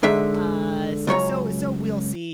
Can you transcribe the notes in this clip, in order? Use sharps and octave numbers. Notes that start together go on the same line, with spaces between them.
G#2 D3 G#3 E5
C#2 F#2 C#5 A#5